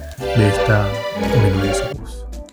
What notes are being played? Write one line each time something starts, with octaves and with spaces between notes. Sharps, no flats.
G4 B4 D5 F5 G5 A5
D5 B5
F#2 G#3 A#4 B4 G#5 C#7
G4 C#5 D5 F5 F6